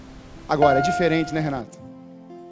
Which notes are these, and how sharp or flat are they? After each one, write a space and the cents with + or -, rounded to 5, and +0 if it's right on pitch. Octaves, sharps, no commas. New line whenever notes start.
F5 +20